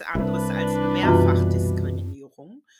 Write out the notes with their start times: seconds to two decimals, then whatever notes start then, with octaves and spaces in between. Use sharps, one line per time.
0.15 C2 D4 E4 B4
1.03 F#2 B2 E3 F4